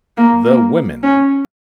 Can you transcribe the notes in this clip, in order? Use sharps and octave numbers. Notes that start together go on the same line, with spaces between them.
A#3
A#3
C#4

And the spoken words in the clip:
the women.